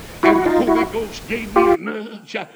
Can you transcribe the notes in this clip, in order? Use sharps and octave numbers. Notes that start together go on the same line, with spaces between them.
E4 F#4
F#4
D#4 F4
E4 F#4
F4 G4